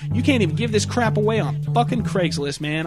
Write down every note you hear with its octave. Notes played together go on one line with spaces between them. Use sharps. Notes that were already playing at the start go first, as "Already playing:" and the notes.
Already playing: D3
G2 E3
D3
G2
D3
D3
D3
F3
F2 E3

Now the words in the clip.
You can't even give this crap away on fucking craigslist man.